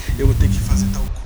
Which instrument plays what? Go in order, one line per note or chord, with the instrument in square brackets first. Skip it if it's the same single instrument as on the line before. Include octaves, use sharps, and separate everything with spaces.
[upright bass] A#2
A2
G2
A2
G2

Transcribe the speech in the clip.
eu vou ter que fazer tal